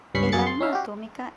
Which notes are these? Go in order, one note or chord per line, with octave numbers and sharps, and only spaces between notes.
C#2 G2 C#4 B5 C#6 C7
F#2 A#3 G#4 A6 C#7
C6
C#4 D#4 E5 F5
F#4 G4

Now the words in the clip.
el alma atómica